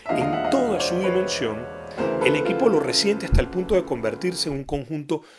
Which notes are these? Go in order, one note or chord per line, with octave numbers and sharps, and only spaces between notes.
E5
E1 D#2 D3 F3 D#5 F5
D#5 F5
E5 F#5
D#5 F5
C#5
C5 D5
B4 C#5
D2 C#3 E3 A#4 C5
A4 B4
F4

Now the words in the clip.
en toda su dimensión, el equipo lo resiente hasta el punto de convertirse en un conjunto